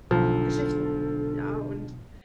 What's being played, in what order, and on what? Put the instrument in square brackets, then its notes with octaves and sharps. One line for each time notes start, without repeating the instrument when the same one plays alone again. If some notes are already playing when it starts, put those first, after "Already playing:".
[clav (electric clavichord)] B1 [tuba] D3 [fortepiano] F3 [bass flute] A4